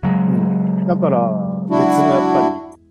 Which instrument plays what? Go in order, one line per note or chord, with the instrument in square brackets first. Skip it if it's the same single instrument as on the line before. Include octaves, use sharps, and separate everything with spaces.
[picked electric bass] C#3 F#3 G#3
[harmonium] D4 E4 F#4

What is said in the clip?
うん。だから、別のやっぱり、